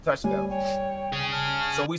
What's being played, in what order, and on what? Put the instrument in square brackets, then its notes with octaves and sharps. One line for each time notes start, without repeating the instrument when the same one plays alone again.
[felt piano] G3 [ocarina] C#5 [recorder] G#5
[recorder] C#5 [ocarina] G5
[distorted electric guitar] G#4 C#5
[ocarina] A5 [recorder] F6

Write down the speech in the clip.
touchdown. So we